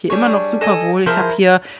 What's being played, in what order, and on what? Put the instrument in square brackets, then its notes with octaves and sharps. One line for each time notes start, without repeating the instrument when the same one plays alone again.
[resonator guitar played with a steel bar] G3 D4 G#4 [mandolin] C#5
[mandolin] A4 D#5 G#5
[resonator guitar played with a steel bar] F3 G#4 [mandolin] E4 A#4 C5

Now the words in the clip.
hier immer noch super wohl. Ich habe hier